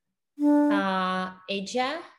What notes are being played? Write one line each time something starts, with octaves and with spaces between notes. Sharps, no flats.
D4